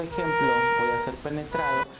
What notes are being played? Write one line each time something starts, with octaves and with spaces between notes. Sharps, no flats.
A#4
B4